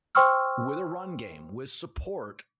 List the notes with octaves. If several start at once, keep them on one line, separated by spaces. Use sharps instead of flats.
C5 G5 C6 C#6 E6 F6